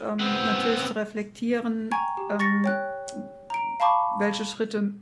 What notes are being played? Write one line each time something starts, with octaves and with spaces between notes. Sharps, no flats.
B3 C4
G5 G#5 A#5 C#6 G#6
G4
C#6 A6 A#6 C#7
C#5 G5 F#6
A#5 D7
F5 A5 B5 C#6 D6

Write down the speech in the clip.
ähm, natürlich zu reflektieren, ähm, welche Schritte